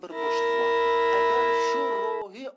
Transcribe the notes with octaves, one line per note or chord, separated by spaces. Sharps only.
E4 A#4